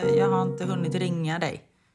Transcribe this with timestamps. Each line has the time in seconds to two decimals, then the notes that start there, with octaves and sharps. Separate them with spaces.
0.02 C#3 F#3 B3 A#4
0.63 C#3 F#3 B3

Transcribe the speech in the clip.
jag har inte hunnit ringa dig.